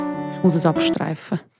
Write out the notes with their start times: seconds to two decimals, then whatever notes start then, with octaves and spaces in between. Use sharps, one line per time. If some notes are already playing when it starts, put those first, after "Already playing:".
Already playing: F#3 D4
0.14 D3
0.45 F#3
0.76 F#3 E4